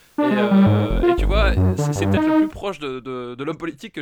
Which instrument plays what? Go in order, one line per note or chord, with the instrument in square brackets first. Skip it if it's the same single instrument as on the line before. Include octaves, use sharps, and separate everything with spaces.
[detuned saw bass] D4
G#3
G3
G#2
F1
F4
G1
A1
F#2
D3
G2
D#4